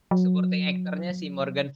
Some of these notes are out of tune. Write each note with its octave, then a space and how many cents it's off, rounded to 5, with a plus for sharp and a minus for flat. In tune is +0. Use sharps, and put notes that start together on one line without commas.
F#3 -20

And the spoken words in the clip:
supporting aktornya si Morgan